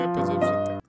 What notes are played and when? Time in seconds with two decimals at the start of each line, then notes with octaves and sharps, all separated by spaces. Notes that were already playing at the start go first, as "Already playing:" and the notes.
Already playing: F3
0.17 G2
0.41 G2 D#5